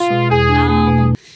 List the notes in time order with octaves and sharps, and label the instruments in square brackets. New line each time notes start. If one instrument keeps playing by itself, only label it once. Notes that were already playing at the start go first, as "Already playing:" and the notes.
Already playing: [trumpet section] F4
[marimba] B2
[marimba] E2 [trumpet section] G#4
[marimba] D4
[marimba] A3 [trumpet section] G#4
[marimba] B2